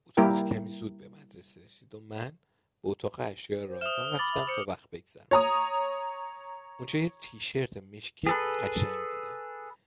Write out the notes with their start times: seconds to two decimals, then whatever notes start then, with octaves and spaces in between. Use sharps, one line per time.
0.17 G3 A#3 E4 A#4 G5
3.68 C5
3.81 E5 D#6 F6 E7
4.19 B5 D6 A6 F#7
4.33 E5
4.47 C5 D6 C#7
5.31 C#5 A#5 D#6
8.27 G#4 A4 B4